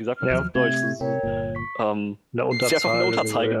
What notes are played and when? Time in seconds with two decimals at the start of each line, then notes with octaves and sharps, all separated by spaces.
0.18 F6
0.31 D#2 F3 F#3
0.55 C3 A3 C4 G4 E5 G#6
1.01 C3 A#4 C#5 G5
1.23 G1 A#2
1.55 C#6 B6
2.51 C7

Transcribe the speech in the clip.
Wie sagt man Ja. das auf Deutsch? So, so, ähm, In der sie einfach in der Unterzahl Unterzahl so, ja.